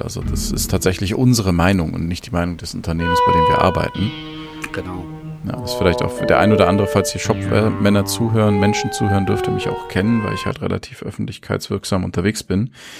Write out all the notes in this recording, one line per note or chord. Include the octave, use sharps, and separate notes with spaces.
D#1 G#3
E4
B4
D#3
B2
A2 D5
A4
G2
G#4
G5
F#4
A#4
C5